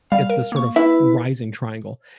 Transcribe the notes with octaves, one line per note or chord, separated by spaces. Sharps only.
G3 F5
A#4
A#3 C#6
E4 B4 E5